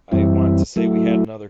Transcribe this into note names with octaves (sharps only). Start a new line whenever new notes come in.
F#2 E3 G3 C4 E4
F#3 A3 E4